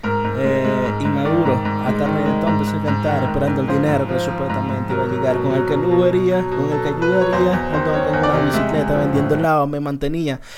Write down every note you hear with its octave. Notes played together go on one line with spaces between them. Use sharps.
G#2 A#4
G#2
G#3
G#3
G#2
G#2
D#3 D5
G#2
G#2
G#3
D#3
G#3
G#2
G#2
G#2
D#3
G#2
G#2
F3 C5
G#2
F3
F3
G#2
G#2
F#3 A#4
F#3
B2
F#3
B2
B2
B2
F#3
B2
F#3 A4
B2
B4
F#3
C#5
E2 C5
E2
D#3 C5
D#3 C#5
E2
D5
C3
G#3 E5
G#3
F3
A2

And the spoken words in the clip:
Eh, inmaduro, hasta reggaetón empecé a cantar esperando el dinero que supuestamente iba a llegar con el que lo vería, con el que ayudaría al don que en una bicicleta vendiendo helado me mantenía